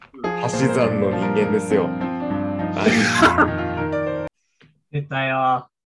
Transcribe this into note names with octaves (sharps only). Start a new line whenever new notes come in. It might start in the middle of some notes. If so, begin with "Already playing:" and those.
F3 G#4
A#2 C5
A#4
C5
G2 D5
C5
F3
A#4
G2 A#4
F3 C4
F3 C4
D4
G2
F3 D#4
G4
A#2 F4
F2 F4
D#4
D#3
F4
D#3 A#4
D5
C5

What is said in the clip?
足し算の人間ですよ。兄。出たよ。